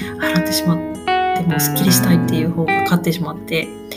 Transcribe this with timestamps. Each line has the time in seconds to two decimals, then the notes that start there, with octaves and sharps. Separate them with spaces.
0.23 D#4
1.08 F#4
1.51 D3
1.87 B2
2.68 G4